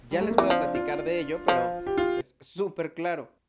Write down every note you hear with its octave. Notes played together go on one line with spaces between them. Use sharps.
G3
A3
A#3
E3 C4
F3 D4
F4
F3
G4
F4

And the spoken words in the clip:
Ya les voy a platicar de ello, pero es súper claro.